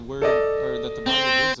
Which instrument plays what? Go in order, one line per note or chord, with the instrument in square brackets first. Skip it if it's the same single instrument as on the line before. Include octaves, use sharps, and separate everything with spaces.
[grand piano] A4 D5 D#5
[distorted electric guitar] C4